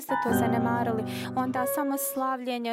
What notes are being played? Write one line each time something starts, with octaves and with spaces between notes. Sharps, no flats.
G#5 A#5 B5 F#6 A6
G2 B2 C4 G4 G6
C#5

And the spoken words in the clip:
ste to zanemarili, onda samo slavljenje